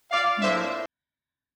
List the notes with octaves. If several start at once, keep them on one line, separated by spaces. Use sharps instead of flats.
D5 F5
A2 F3 A#3 D4 C5 E5